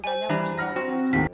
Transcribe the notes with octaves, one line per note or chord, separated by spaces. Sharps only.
C5 G#5
E3 G3 D4 A#5
F#5 F6 A#6
C4 F#4
D#2 A2 F#3 B6